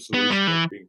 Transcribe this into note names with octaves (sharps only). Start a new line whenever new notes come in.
B3
G3
E3